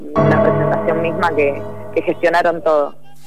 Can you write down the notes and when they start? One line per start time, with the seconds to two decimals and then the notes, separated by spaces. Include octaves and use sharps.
0.16 G1 G#2 E5 C#6